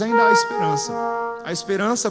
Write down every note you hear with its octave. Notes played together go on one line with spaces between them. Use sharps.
A#4
G#4
A#3